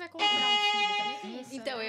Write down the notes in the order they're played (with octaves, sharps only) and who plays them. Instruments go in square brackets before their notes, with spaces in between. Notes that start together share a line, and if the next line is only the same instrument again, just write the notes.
[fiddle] G#4